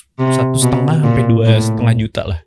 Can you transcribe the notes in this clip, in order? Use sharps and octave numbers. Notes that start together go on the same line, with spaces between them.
C3
B2
A#2
A2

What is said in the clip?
satu setengah sampai dua setengah juta lah.